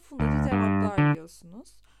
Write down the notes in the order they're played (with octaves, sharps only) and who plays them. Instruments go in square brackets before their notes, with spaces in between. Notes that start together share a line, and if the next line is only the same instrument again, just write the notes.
[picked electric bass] D2
G2
D3